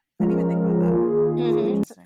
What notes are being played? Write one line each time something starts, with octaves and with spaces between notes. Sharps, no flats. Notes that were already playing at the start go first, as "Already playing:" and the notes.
F3 G#3 C#4 F4 A#4
D#3 A#3 F4 G#4
F3 G#3 C#4